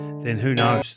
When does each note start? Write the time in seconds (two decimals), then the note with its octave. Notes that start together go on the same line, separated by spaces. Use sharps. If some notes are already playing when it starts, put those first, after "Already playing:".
Already playing: D3 G#3
0.57 C#3 F#3 B3 G#5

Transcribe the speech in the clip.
then who knows?